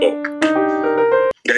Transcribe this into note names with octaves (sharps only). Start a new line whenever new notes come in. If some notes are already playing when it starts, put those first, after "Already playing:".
Already playing: D4
D#4
G4
A#4
A#4
C5